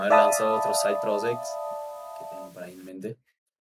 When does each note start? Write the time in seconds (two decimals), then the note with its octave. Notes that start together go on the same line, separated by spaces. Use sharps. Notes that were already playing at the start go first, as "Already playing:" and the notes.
0.10 D5 E5 F5 A5 B5 D#6